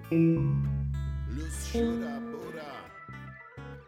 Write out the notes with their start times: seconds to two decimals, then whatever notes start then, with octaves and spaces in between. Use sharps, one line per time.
0.12 E3
0.36 C#2
1.74 A#3